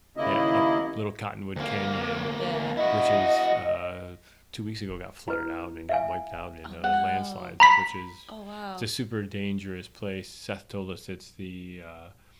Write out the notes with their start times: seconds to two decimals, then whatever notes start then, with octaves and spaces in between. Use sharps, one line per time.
0.17 D#2 C#3 A#3 E4 D#5
1.56 D2 A#3
2.77 E4 F#4 D#5
5.28 E4 B4
5.89 E5 F5 G#5
6.84 F#5
7.60 A#5 B5 B6